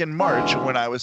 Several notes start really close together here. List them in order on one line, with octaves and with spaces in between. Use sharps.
C#4 E3 D3 G#3 B2